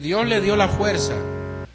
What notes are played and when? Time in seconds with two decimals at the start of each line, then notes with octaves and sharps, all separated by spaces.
0.22 C#3
0.37 G#3
0.52 F#2
0.68 F#2
0.82 G#3
0.97 C#3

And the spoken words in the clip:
Dios le dio la fuerza,